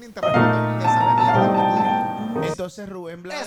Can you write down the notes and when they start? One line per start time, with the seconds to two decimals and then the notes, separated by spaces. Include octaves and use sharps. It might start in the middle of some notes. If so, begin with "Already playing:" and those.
0.23 D#5
0.34 A#2 A3 D#4 F5
0.84 A5
1.01 A#5
1.18 A5
1.28 F5
1.34 A2 G3 C4 D#4 G5
1.54 A5
1.59 G5
1.77 A5
1.85 G5
2.35 D#3 A#3 D#4